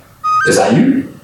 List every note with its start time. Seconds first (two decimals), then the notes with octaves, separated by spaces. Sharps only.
0.24 D#6
0.41 G6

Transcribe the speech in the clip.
Is that you?